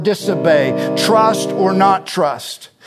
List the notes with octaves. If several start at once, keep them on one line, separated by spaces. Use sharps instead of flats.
C3 D#3 G3